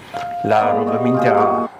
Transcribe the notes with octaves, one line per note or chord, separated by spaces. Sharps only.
F5
G#3 A#3 B3 D5
F#4 G4 D#5
F4 G4 G#4
A#2 F#4 G#4 F#5